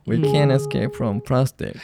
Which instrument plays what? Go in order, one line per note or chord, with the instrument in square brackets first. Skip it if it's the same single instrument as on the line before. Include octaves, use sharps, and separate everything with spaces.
[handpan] G#4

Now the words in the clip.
We Mm. can't escape from plastic.